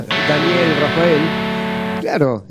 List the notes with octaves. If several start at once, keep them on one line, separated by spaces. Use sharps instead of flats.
F#3 A3